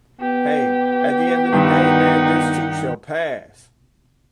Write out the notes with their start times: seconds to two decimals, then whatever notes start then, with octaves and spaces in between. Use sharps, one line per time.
0.21 B3 G4
1.52 G2 D#3 D#4 E4 F#5